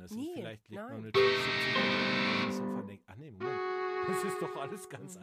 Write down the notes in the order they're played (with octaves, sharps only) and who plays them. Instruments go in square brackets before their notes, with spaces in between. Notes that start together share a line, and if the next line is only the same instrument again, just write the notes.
[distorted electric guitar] A3 D#4 [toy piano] G4 A4 B4
[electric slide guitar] G3 B3 C5
[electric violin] F#4 G#4